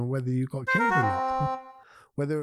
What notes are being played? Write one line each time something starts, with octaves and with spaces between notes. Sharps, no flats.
C5
A#4
F#4
C4